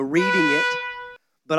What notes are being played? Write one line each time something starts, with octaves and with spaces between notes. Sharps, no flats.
B4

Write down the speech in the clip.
reading it. But